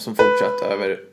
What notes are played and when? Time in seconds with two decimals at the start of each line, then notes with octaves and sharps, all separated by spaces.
0.19 B4